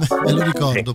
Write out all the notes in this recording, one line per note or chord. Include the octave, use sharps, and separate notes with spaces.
C#4 F#4 A4 C#5 D5 F#5
G3 G#3 B3 C4 D#4 D5
C5 D#5 F#5 G5 A#5 B5
B3 E4
A2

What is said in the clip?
me lo ricordo, Sì.